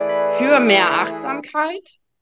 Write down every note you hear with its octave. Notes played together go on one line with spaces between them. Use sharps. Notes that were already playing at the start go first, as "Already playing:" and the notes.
Already playing: E3 A3 E4 G#4 D5
B4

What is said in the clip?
für mehr Achtsamkeit,